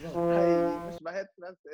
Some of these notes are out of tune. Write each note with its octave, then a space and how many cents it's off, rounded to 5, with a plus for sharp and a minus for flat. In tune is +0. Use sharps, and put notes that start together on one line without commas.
F3 -40